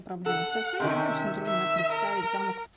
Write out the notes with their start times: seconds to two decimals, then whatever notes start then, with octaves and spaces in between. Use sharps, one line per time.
0.26 A4 F#5
0.80 C3 D#3 C#4 E5
1.46 E5
1.92 A#4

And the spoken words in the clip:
проблемы со зрением, очень трудно представить замок в